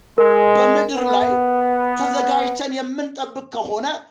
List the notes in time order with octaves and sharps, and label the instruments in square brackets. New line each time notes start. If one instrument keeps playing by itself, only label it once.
[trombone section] G#3 [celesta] A#4
[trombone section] B3